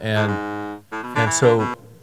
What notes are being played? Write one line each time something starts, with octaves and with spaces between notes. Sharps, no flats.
A2
G#2
A2
B2
D3
E3
D3
B2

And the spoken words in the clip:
And, and so